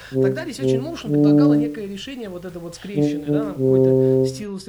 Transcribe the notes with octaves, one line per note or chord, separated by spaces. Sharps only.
C3
C3
D3
D3
D3
C3